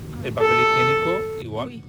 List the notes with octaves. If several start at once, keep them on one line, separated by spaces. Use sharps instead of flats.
A4